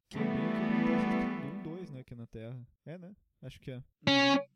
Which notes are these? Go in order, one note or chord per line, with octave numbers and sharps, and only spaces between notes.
E3 G3 A3 B3
C#4